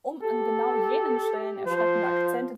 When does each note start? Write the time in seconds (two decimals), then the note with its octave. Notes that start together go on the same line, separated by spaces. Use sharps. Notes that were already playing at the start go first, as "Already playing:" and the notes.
0.22 G4 A4
1.66 F3 C5